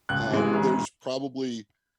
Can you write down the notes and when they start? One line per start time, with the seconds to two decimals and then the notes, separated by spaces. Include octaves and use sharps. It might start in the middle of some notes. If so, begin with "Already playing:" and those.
0.09 C#2 F#6
0.31 C3 E3 G#3
0.53 E1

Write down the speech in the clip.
Um, there's probably